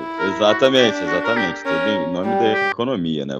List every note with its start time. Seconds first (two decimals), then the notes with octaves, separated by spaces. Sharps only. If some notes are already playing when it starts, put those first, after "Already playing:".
Already playing: E4
0.19 A#4
0.49 F#4
0.78 D4 G4
1.07 F#4
1.25 A#4
1.37 G4
1.66 C#4 A#4
2.24 G3
2.54 G4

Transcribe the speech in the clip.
É, exatamente, exatamente. Tudo em nome da economia, né?